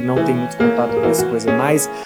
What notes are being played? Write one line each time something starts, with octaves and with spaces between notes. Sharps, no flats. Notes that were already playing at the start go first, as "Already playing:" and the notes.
Already playing: C#4
E3 G#4
A#3 G#4
A#4
G#4
E3 F#4 A#4
F#4
C#4 G#4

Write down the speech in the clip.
não tem muito contato com essa coisa mais